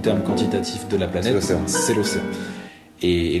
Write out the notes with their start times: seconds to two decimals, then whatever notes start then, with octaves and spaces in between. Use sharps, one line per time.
0.04 F3 F#3 C#4 E4
0.28 A#3 B3 F#4 A4 A#4
0.92 F#2
1.42 G2 C3 D#3 F#3
1.73 A#4 B4 A#5 B5 F#6 G6
2.03 F#1 G3 A#4 F#6 C#7